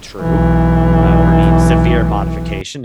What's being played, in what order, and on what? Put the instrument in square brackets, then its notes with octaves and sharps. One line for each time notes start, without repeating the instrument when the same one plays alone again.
[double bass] B1 E3